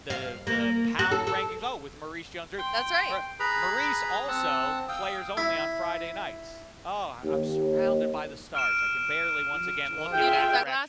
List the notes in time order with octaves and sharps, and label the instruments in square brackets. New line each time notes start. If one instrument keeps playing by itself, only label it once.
[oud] F5
A#3
F#4
A4
A4
[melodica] G5 C6
G#4 B4 A#5 B5
C4 F#5 A5
F5 G5 D#6 E6
[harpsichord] E4
[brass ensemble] D#2
[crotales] F6 D7 E7
[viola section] F4 G#4 E5 [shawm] G5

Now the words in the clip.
the the power rankings. Oh, with Maurice Jones-Drew. That's right. Mar- Maurice also players only on Friday nights. Oh, I- I'm surrounded by the stars. I can barely once again look on in you that need direction.